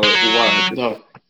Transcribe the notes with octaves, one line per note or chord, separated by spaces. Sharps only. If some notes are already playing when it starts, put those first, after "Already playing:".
G#3
F#3